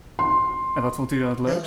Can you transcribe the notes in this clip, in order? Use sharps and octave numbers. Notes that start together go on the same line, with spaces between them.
C6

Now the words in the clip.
En wat vond u dan het Dat leukst?